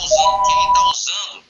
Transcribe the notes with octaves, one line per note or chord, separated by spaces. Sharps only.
D#5
G5
B5